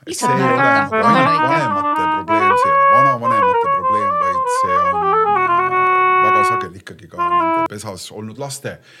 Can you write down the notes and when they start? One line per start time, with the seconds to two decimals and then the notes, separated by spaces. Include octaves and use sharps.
0.23 B3
0.41 C4
0.57 C#4
0.92 A3
1.03 A#3
1.14 C4
1.26 D4
1.37 D#4
1.49 E4
1.60 D#4
1.71 D4
1.82 D4
1.94 D#4
2.28 E4
2.40 F#4
2.51 B4
2.62 C#5
3.25 C5
3.31 C#5
3.42 B4
3.54 A#4
3.65 C#5
3.82 C5
4.00 C#5
4.11 D5
4.22 C#5
4.34 C5
4.45 B4
4.56 C5
4.67 C#5
4.77 D5
4.84 C#5
4.93 G#4
5.02 G4
5.13 A4
5.25 G#4
5.36 F#4
5.48 F4
5.59 F#4
5.70 F#4
7.18 F4
7.29 F4
7.41 E4